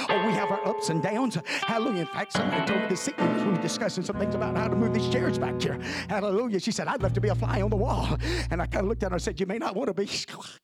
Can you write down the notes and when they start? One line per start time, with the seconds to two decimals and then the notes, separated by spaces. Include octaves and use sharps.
0.09 G#4 A4 C5 C#5 E5 G5
1.63 G4
2.35 G2 B2 D3 F#3 G#3
2.51 E3 F3 C#4 E4 F#4 A4
2.66 A3 B4 C5 D#5
3.18 B2 F3 A3 D4 D#4
4.13 B1 F2 B2 G#3 B3
7.00 A#1 C4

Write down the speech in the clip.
Oh, we have our ups and downs. Hallelujah. In fact, somebody told me this evening because we were discussing some things about how to move these chairs back here. Hallelujah. She said, I'd love to be a fly on the wall. And I kind of looked at her and said, You may not want to be.